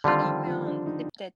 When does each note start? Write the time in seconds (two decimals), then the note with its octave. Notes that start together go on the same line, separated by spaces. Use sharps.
0.04 D3 D#3 G3 C4 F4
0.24 F3
0.46 F3
0.66 D4
0.86 D#4